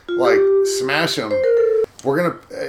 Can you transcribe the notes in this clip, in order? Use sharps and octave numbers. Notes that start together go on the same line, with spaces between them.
F4
G4
C5
A#4
A4